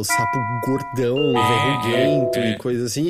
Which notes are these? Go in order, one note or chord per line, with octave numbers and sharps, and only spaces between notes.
F5 B5 F6 B6 D7
A#4 F7
F#5 G#5 A5 B5 D#6
F4 F#4 B4 C5 D#5 E5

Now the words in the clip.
O sapo gordão, É, verruguento é, é. e coisa assim.